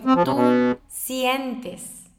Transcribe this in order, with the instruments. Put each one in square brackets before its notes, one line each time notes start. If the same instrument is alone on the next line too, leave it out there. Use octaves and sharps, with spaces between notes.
[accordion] C4
F3
C3
B2